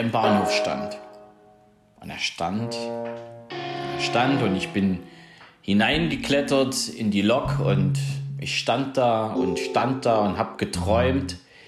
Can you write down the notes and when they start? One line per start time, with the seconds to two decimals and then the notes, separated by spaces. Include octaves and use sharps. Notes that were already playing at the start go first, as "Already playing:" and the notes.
0.24 G#3 D#4 F#4
2.58 A#2
3.52 C#3 F4 F#4
4.27 E3
5.93 A#3
7.45 C#3
9.35 C4 F#4 G4 A4
10.75 F2